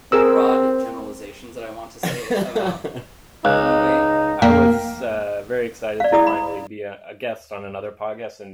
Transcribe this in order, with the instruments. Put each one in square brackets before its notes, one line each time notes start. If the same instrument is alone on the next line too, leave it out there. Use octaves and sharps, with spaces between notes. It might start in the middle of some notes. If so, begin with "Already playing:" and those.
[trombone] C4 [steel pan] G#4 A#4 E6
[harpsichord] C#2 [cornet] D#4 [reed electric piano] F5 F#6
[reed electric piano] F2 G5 [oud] A#3
[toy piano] D5 F5
E4 G#4 D5 D#6
B5